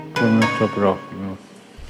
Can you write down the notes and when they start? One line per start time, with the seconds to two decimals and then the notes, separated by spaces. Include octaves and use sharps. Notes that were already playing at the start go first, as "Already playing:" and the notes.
Already playing: D#3 D#4
0.16 C#3 B4
0.42 D#4 C#5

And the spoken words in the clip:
con nuestro prójimo